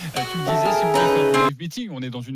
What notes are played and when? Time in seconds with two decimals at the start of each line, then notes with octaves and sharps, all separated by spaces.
0.16 F#4
0.47 A4 E5 G5
0.65 G#4 A#4
0.94 C#3 D#4 B4 A#5
1.34 C4 G#4